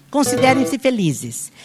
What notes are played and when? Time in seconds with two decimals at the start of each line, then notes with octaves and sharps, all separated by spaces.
0.26 B3
0.37 D#3
0.49 E3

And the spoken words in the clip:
considerem-se felizes.